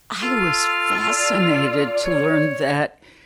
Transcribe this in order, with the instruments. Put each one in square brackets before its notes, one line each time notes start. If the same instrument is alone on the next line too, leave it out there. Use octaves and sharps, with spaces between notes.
[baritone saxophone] F4 [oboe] A4
[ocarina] D5
[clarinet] C#5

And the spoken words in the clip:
I was fascinated to learn that